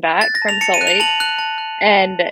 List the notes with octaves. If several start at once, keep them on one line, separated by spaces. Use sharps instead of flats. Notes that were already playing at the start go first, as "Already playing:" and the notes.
F#6 A6
A#6
A5
F7
A5 C#7
D#7
F#6
F7
A5 F#7
F#6
A5
F#6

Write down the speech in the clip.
back from Salt Lake. And